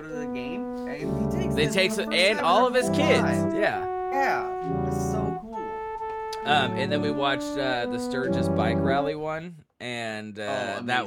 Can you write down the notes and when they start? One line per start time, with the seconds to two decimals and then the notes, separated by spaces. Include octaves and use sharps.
0.10 B3
1.01 D2 C#3 G3 A3
2.37 B3
2.82 G2 E3 G3 E4
3.73 F#4
4.63 E2 C#3 G3
5.54 A4
5.99 A4
6.44 A2 F#3
6.90 D4
7.80 B3
8.25 F#2 E3 G3 C#4